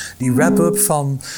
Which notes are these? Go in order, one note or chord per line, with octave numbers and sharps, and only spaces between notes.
B3
C4
G3
G#4